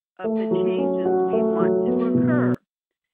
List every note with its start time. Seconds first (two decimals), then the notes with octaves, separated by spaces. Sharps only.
0.24 A3
0.51 F#3
0.78 C#4
1.05 F#4
1.33 A3
1.60 F#3
1.87 B3
2.15 B2